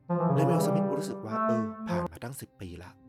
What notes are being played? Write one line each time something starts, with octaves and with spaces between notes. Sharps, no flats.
F3
E3
C#3
C#3
E3
G3
A3
F3